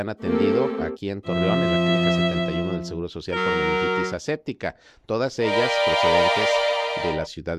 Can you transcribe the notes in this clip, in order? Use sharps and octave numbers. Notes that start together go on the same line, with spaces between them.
A3 A#3 C4 G4 A4
F2 F3 E5
F#3 F#4 A#4
A#4 D5 D#5 F5 G5 B5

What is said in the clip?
han atendido aquí en Torreón, en la Clínica 71 del Seguro Social por meningitis aséptica, todas ellas procedentes de la ciudad